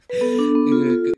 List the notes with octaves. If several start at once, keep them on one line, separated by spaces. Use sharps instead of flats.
B4
B3 A4
D4
B3
F4
F4